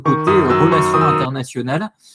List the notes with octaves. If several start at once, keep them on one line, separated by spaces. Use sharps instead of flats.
D#3 C#6
F#2 D#6
F#3 E6
F#2 C#6
D#3 D#6
E6
D#6